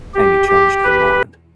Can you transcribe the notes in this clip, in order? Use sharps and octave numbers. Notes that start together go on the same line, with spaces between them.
G4
G4
B4